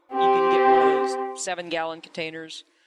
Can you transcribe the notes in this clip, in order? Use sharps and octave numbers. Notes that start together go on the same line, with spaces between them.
C4 G4